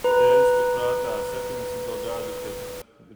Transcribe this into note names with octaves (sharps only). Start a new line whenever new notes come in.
B4 A#5